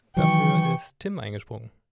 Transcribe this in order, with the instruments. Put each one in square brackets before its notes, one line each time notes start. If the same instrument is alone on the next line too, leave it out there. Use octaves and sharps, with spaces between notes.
[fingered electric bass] D#3 F#3 [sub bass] E3 [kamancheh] G5 C#6